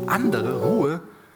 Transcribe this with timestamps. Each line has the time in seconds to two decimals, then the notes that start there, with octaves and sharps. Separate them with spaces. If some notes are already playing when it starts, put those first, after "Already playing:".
Already playing: B2 F#3 G4
0.24 F#3 G4
0.43 F#4 A4
0.53 B4
0.61 A4 C#5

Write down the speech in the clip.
andere Ruhe